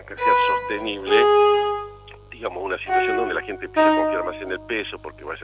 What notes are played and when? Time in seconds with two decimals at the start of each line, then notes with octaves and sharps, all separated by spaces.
0.19 B4
1.08 G#4
2.88 F#4
3.76 D#4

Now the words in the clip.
sea sostenible, digamos, una situación donde la gente empiece a confiar más en el peso porque vaya